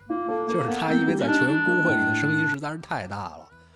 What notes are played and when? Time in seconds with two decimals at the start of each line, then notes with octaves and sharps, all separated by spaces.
0.09 A#3 F4
0.28 A#3 A4
0.49 A#3 A#4
0.68 B3 A#4
0.88 A#3 C4
1.08 G3
1.24 C#4
1.28 D4 D#4
1.47 D4 D#4
1.67 A#3
1.88 A2